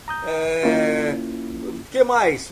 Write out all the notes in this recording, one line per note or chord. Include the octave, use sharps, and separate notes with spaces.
A#5 D#6 G6
A#3 C#4 E4 F4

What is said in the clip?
é. O que mais?